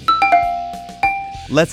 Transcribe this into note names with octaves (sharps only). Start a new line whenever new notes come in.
E6
G5
F5
G5